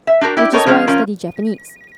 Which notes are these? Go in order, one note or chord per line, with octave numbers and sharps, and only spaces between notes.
E5
D4 F#4 G4 A#4
E4 G4 D5
G4 A4 A#4 C#5 D#5
F3 G#3 C#4 F4
F3 C#4 F4 A#4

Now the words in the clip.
Which is why I study Japanese.